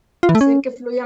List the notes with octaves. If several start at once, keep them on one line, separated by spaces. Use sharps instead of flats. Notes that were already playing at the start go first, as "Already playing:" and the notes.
F4
E3
A3
C#4